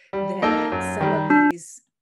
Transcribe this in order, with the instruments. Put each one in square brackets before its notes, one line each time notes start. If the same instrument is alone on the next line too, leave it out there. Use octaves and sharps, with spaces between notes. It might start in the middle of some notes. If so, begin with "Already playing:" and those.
[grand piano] G3
A#3 D#4 A4
F#2
D#3 G3
[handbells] D4